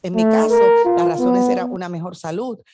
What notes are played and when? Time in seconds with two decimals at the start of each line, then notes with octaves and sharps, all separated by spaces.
0.15 A3
0.50 A#4
0.85 F4
1.19 B3